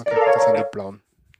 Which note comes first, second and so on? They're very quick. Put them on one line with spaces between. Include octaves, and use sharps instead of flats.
D5 A#4 A4 F5 C#5